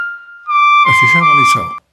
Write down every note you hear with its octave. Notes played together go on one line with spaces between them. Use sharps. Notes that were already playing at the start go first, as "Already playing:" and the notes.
Already playing: F6
D6
C6
D6